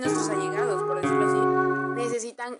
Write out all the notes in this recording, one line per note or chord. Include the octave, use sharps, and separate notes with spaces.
D#3 G#4
F#4
E4
F#4
G#4
F#4
G#4
C#3 F#4